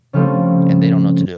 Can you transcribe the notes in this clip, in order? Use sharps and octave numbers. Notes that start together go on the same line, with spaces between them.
C#3 F3 G3 A3 C4 D#4